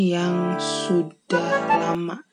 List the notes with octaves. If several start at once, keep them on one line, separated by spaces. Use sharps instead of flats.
D3 A3 E4 G4
A2 E3 G3 C#4 B4
C#5
A5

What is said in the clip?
yang sudah lama